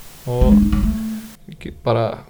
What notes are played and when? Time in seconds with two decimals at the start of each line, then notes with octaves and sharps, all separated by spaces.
0.41 G#3
0.52 D4
0.62 D#4
0.72 F#3
0.83 A3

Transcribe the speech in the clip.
og bara,